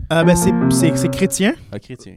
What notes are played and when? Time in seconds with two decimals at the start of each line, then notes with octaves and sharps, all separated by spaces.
0.22 F3
0.42 A#3
0.61 C3
0.80 C#4